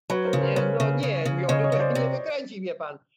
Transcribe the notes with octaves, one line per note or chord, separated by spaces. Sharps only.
F#3 B4 C#5
A#4 C5
C#3
A#4 C5
C#3 B4 C#5
C#3
C#3
C#3
C#3 C#5 D#5
C#5 D#5
C#3
C5 D5
C3